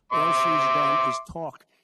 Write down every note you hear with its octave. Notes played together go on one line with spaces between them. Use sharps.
E5 C6 D6